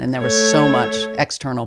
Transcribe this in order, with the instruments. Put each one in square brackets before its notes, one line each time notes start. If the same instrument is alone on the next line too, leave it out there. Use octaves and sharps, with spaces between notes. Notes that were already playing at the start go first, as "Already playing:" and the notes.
[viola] A3 C#5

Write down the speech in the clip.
And there was so much external